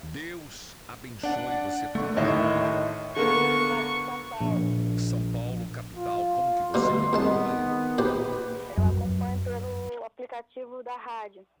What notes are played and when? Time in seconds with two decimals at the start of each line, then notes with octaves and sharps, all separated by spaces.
1.24 D4 D5 F#5
1.95 D3 A3 C#6
2.17 D#2 A2 D#3 C#5 D#5 E5
3.16 D3 A#3 B3 C#6
4.41 A#1
5.96 F4
6.74 D2 B2 G3 A3 G4 C6
7.13 C2 D#3 G#3 B3 A5
7.98 A#1 G4 B4 C5
8.77 F#2